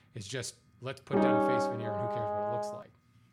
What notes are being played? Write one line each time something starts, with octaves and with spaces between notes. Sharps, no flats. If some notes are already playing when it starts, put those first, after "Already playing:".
G3 C#4 D#4
G#3